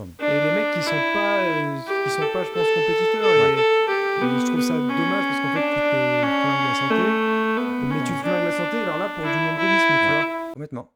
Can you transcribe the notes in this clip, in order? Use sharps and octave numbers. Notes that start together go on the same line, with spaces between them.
D4
E4
G4
A4
A4
A4
A4
G4
B3
B3
C#4
D4
C#4
A3
B3
C#4
D4
E4
E4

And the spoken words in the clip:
hein. Et les mecs qui sont pas, euh, qui sont pas, je pense, compétiteurs. Et, Ouais. et je trouve ça dommage parce qu'en fait, tu te flingues la santé, mais temps. tu te flingues la santé. Alors là, pour du nombrilisme, tu Ouais. vois, Complètement.